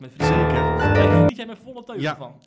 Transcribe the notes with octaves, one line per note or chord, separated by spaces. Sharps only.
D#1 D#2 A5
A3
A#5
G2 A5 F#6
A4 B4 D5 D#5
E3 A#3